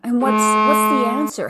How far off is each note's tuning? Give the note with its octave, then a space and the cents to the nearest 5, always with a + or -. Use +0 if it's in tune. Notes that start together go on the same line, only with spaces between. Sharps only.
A3 -45